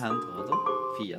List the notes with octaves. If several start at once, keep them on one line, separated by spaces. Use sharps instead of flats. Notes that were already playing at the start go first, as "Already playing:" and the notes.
D4 F#4 A#4 D#6
D#4 G4 C5
C6
D#4 G4 C5 D6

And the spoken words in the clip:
Haben wir, oder? Vier.